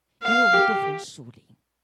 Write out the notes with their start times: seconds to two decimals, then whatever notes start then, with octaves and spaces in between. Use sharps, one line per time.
0.22 F5
0.53 G4